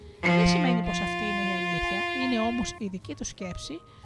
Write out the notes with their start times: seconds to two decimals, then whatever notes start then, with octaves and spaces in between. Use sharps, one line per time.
0.23 F3
0.86 F4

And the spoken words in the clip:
Δεν σημαίνει πως αυτή είναι η αλήθεια, είναι όμως η δική του σκέψη